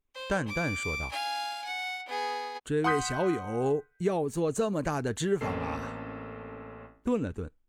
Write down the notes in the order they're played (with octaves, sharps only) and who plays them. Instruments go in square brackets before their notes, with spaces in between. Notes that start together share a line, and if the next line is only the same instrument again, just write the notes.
[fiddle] C5
D6
F5 G#5
F#5
B3 G#4
[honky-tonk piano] F#5 C6 D#6 G6 B6
[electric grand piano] A1 A#3 C4 C#4 A4 C7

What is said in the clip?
淡淡说道：“这位小友要做这么大的织坊啊？”顿了顿，